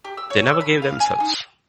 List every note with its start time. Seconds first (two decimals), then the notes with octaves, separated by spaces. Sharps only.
0.05 G4
0.17 E6
0.30 C#5
0.49 E6
0.61 B5
0.82 F5
1.00 G#5
1.20 D#4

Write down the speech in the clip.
they never gave themselves.